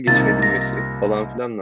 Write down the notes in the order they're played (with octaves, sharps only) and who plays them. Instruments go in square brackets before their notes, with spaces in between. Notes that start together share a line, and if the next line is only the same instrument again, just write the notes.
[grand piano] C2 C3 F3 A#3 D#4 [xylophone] A6
[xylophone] A#6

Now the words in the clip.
geçinebilmesi falan filan